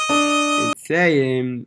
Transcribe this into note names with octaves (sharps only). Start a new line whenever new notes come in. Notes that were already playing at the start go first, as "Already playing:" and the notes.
Already playing: D#5
D4